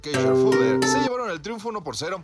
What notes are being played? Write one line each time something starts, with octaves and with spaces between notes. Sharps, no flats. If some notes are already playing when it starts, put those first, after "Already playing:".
C3
A#4
A4